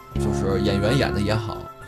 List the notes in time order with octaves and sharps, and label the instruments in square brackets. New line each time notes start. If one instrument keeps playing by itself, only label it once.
[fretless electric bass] C#2 [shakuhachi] F4